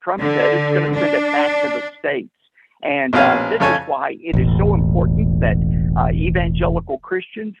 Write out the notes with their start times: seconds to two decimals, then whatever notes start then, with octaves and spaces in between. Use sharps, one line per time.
0.19 D3
0.96 D4
3.13 A#1 B2 C4 C#4 F5 G#5
3.60 F2 C#3 A4 C#5 G#5
4.34 E1 A1